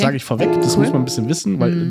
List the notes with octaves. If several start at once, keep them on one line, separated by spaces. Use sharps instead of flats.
E3 D4 F4 G#4 A4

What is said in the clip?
Sage ich vorweg, das cool. muss man ein bisschen wissen, weil mhm.